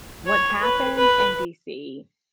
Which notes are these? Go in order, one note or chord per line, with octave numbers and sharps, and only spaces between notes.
C#5
B4
B4